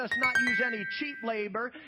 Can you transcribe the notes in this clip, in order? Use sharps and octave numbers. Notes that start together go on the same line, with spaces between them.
A#6
C#7
G6
B6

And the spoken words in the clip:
us not use any cheap labor,